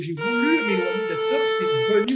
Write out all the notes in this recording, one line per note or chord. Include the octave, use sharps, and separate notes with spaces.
A#4
A4
A4
A4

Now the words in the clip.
j'ai voulu m'éloigner de ça, puis c'est revenu